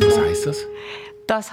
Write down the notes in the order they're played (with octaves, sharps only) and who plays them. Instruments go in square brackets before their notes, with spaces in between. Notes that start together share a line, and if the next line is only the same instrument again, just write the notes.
[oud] G#4